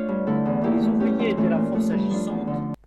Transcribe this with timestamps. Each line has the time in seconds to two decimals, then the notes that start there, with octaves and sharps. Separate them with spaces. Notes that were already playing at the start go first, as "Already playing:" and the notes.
Already playing: A3 D4 F4 C#5 F5
0.08 G2
0.27 D3 A3 E4 A4
0.45 E2
0.61 E3 A#3 E4 G4
0.83 A3
1.00 C#4 G4
1.19 F2
1.37 E3 A3 C#4 F4
1.55 A#2
1.74 F3 A3
1.92 G2
2.10 F3 A3 D4 F4
2.30 E2
2.47 D3 F3